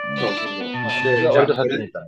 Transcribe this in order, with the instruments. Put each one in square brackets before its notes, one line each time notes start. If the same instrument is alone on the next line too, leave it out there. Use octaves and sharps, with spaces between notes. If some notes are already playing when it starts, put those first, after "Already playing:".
Already playing: [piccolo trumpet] D5
[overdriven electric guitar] B3
D4
E4
D4
B3
[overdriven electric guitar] B2 [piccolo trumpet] A5
[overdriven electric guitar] A2
B2
B2
B2
B2